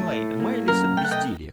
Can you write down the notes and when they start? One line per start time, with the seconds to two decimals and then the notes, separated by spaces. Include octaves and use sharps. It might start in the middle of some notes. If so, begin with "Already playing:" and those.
Already playing: A3 A4
0.11 A2
0.40 A#3
0.68 F#2 A#4
0.97 A3 G5
1.04 F#5
1.11 D#5 G5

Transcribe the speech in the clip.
ну, маялись от безделья,